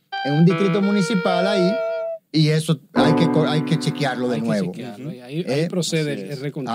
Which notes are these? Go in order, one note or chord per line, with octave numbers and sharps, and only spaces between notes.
G5
E3
A#4
E5
B2 D3 C5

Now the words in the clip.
en un distrito municipal ahí, y eso hay que, hay que chequearlo de Hay que nuevo. chequearlo, y Ahí, Eh, procede el, reconteo.